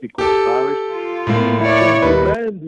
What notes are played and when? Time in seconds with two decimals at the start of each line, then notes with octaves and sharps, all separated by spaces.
0.18 G4 A4
0.91 F4
1.27 A2 A#3
1.61 E4 C#5 D5
2.02 D#2 G3 B4